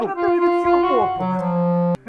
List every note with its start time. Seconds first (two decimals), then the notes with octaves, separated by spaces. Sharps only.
0.16 F4
0.40 F4
0.65 F4
0.83 F#4
1.19 F#3
1.37 F3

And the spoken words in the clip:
tipo, na apelido de senhor Popo.